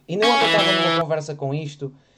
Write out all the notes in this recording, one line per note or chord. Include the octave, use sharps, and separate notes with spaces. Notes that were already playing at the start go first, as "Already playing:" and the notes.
C#4
E3
E3